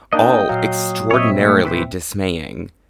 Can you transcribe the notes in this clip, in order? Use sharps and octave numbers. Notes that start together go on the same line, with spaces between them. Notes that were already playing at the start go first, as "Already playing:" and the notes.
A#3 D4 D#4 D#5 G5
A#2 F#3 F5
A#2 C4 C#5 D#5 E5
A3
E3 B4 C5